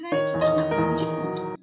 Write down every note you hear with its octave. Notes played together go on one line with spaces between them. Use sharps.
D#3 C#5
E2
D#5
D#3
A#4
E2
E2
F#3